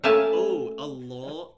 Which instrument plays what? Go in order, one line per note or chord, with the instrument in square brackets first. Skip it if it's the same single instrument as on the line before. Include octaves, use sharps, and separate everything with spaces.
[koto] A3 A#3 C#4 E5 G#5 A5